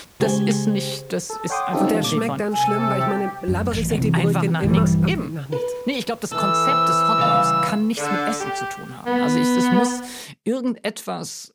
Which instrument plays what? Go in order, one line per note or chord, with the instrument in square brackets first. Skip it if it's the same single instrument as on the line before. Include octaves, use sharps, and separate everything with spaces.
[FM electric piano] C#3 G#3 G4 G#4 C5
A4
C#5 F#5 G5 C6 D6 D#6
C4 C#4 D#4 F4 G4 A4
A#2 G3 D6
[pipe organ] C3 A4 [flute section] G#5
[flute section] G4
[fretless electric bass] F#2
A1
C3 E3
A#1 G2 E3 G3
[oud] B4
[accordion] E3 E6 [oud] A4
[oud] C4
C#3 G3 F5
[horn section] D3
G4
[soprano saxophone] B3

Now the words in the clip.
Das ist nicht, das ist einfach Und der schmeckt Bacon. dann schlimm, weil ich meine, labberig sind die Einfach nach nichts. Okay, Eben. Nach nichts. Nee, ich glaube, das Konzept des Hotdogs kann nichts mit Essen zu tun haben. Also ich, es muss irgendetwas.